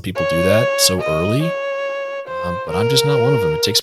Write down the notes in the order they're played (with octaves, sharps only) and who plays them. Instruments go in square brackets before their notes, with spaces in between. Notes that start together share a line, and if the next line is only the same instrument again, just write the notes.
[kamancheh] C#5
D#5
C#5
C5
A#4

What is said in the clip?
people do that so early, um, but I'm just not one of them. It takes